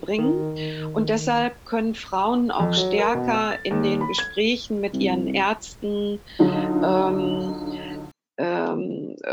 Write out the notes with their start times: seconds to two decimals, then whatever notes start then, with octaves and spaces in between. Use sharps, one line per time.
0.18 D#3
2.60 F2
2.77 F#3
2.98 A#4
3.15 B2
3.34 E6
3.51 A6
3.71 D#2
4.01 B5
4.18 G#6
4.93 C2
6.39 D3 F#3 D#4 F4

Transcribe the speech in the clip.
bringen. Und deshalb können Frauen auch stärker in den Gesprächen mit ihren Ärzten ähm, ähm,